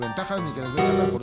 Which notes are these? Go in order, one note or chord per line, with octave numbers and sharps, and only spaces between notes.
D5 G5 A#5
C6
A2 B5 C#6
F4 F5
F#2 B2 F3 G3 F#4 D#5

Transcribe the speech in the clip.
ventajas, ni qué desventajas. Por